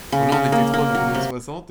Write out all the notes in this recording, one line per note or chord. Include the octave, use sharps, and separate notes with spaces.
C#3
C#3
A#3
A#3
F#3
C3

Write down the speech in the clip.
Bon, là, on était 3, donc on a eu 60.